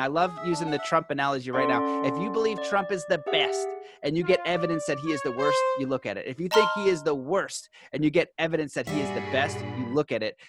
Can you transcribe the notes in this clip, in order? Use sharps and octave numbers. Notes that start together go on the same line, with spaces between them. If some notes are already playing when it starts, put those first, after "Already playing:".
G#4
E5
D4
F#5
E5
C#4 A4 D5 F#5 C6
D5
G4 G#4 E5 F#5
F4
D5
C#5
C5
D#5 A5 A#5 C6 F6
G2 A#2 G3 F#4 G#4 D5 E5 B5